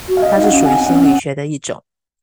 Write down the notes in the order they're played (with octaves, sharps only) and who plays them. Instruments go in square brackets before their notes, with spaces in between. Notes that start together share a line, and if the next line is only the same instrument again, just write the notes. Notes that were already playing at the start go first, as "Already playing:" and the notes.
[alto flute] F#4
[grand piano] F5
D#5
[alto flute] D#4
[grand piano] F#5
[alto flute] D#4
C#4
[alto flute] C4 [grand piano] G#5
[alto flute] C#4 [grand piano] F#5